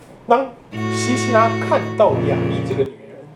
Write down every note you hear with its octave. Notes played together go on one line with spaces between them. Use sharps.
A2 F#4
F2 A#2 C#3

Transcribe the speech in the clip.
当西西拉看到雅意这个女，